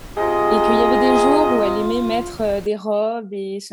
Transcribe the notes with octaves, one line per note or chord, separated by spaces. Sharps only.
C3 F4 G#4 D#5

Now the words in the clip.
Et qu'il y avait des jours où elle aimait mettre euh, des robes et se